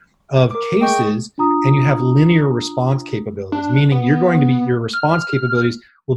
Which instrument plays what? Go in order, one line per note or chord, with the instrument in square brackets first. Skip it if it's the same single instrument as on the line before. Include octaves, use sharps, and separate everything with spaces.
[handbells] A#4 D6
[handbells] G#4 D#5 C#6 [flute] G5
[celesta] D4 F4 A#5 D#6
[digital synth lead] D4
B3
F6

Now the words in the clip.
of cases and you have linear response capabilities meaning you're going to be your response capabilities will